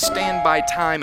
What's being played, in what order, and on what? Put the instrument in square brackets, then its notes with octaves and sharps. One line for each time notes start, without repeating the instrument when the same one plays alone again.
[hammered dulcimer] E5
F5
G#5